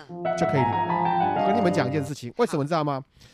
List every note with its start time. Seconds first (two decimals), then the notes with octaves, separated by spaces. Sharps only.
0.09 F3
0.25 F3 E5 F#5
0.41 G#2 E5 F#5
0.57 G#2 G#5 A#5
0.73 F3 G#5 A#5
0.89 F3 A5 B5
1.05 F3 G5 A5
1.20 G2 F#5 G#5
1.36 G2 D#5 F5
1.53 G2
1.68 G2